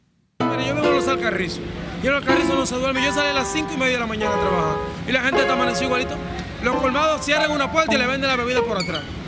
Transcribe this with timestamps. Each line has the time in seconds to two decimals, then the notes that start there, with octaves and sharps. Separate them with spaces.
0.40 B1 B3 E4 A4
0.82 A3 F4 B4
2.29 C#4 E4 F4 C5 C#5
2.95 G4 B5 F#6 A6
4.21 G#4 B4 C#5 B5
5.32 F4 G#4 C#5
6.72 C4 D4 C5 A5
7.34 D5 E5 F5 A5
7.88 A3
8.30 A6
8.57 A#4
8.80 C#7
8.95 F#6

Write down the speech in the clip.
Mire, yo vivo en los Alcarrizos. Yo en los Alcarrizos no se duerme. Yo salí a las 5 y media de la mañana a trabajar. Y la gente está amanecido igualito. Los colmados cierran una puerta y le venden la bebida por atrás.